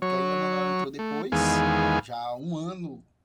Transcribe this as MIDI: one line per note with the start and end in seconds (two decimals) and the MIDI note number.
0.02 0.84 54
0.02 0.84 73
0.99 1.22 57
1.32 1.99 40
1.32 1.99 51
1.32 1.99 56
1.32 1.99 59
1.32 1.99 77
1.32 1.99 80